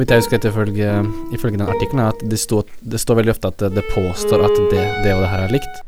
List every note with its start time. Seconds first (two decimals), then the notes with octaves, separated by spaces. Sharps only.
0.08 A#4
0.90 E4
1.67 A#4
3.71 A4
4.17 G#3
4.76 F#5